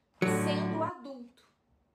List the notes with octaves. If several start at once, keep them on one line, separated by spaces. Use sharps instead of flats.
A2 D3 F#3